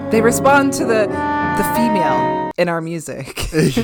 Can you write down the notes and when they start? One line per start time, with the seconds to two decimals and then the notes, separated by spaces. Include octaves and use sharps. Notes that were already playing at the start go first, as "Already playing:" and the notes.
Already playing: G1 C#4
0.12 G2 E3 G#3
0.45 B2
0.78 G3 C4 D#4 F#4
1.10 F1 D4
1.42 F2 D3 F3 A#3
1.75 D2 D#4
2.08 C#3 F#3 B3